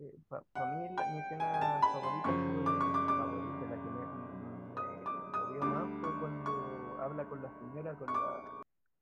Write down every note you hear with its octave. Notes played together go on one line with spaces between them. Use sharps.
F#5
G5
G#5
G#5
A5
B5
C6
F#2 C#3 F3 C#6
D6
C#6
D6
D6
D#6
D6
D#6
D2 D3 G3 D6
C#6
C#6
C#6
D6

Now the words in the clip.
para mí la- mi escena favorita fue, o sea, favorita, la que me, me movió más fue cuando habla con la señora, con la,